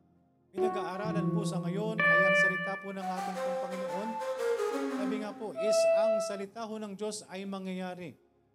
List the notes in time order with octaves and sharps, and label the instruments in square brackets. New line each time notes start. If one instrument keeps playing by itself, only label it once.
[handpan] F#4
E3 F3
[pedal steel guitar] D5
[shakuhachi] F#5
G5
C5
C5
A5
C5
A#4
G#4
C#4
C4
[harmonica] E5